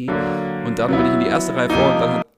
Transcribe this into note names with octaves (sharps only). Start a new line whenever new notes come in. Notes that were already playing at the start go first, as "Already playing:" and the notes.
D3 F#3 A#3
F#3 B3 E4
C3 F3 A#3 D#4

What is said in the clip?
Und dann bin ich in die erste Reihe vor und dann hat